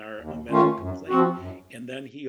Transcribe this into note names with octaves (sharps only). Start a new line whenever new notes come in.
D#2
D#3 A3 C#4 F4
F#2
F3 C4 F#4
F#2